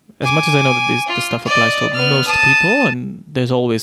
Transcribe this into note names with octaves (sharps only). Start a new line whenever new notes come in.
G#5 D6
F4
D5 D#5
B3 F6
A5 D#6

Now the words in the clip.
As much as I know that this stuff applies to most people, and there's always